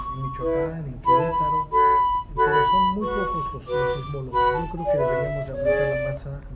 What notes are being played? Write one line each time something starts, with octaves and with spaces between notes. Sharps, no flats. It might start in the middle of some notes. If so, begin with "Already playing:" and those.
Already playing: C#6
E4 B4
E4 B4 B5
A5
B5
F#4 A4 C#5 B5
F#4 A4 C#5 B5
A5
B5
F#4 B4 C#6
F#4 B4 D6
F#4 B4 B5
A5
G#5
D5
F#4 B4 E5
C#5
C#4 G#4 C#5 D5